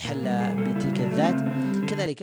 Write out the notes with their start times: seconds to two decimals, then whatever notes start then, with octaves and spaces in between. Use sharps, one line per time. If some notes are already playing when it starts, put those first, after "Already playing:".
0.05 A#2
0.23 G3
0.40 A#2 G#4
0.58 G3 A4
0.75 C#3 E4
0.93 F#3
0.99 D4
1.11 A3
1.18 C#4
1.24 C4
1.29 C#3
1.46 D3 C4
1.65 G3
1.83 D3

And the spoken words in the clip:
حل بتلك الذات. كذلك